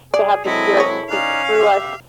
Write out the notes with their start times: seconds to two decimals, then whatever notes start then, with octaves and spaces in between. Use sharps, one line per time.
0.14 G#4 D5
0.45 F#3 G#3 C4 E4 A4 D#5
0.77 G#4 A#4 C#5
1.10 C#4 D#4 D5 F5 F#6
1.59 G4 E5